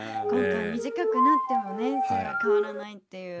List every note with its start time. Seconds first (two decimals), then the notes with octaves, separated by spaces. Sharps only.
0.10 G5
0.22 G#4
0.76 A#4
0.97 A4
1.14 C6
1.48 G5
1.68 A4
1.90 G5
2.28 F6
2.45 G#4
2.65 C#5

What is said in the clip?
ー今回短くなってもね、それははい変わらないっていう。